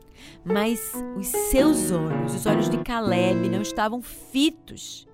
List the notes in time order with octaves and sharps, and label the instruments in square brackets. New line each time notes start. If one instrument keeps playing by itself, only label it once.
[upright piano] A4
B3
G#4
D#2 F#3 D#4
A#2 C#3
D#3 F3 A#3 B3 E4
[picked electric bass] A#2 [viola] E4 C5